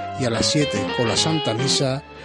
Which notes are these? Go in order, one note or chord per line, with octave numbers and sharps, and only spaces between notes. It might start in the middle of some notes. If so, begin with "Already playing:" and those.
Already playing: F5
G#2 C#5
C5
F3 C4
A#4
G4
G#2 G#4
F3 C4 G4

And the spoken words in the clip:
y a las siete con la Santa Misa